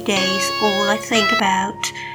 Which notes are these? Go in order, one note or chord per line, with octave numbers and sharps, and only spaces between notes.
C#5
E5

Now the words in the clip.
days, all I think about